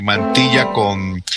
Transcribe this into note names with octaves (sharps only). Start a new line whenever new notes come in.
A3 C4
B3
A3
G3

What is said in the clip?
Mantilla con